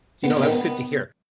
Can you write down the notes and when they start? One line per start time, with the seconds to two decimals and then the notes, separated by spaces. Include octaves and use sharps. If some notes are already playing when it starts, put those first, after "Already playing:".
0.24 B3
0.30 D#3
0.37 G#3
0.43 D#3
0.50 B3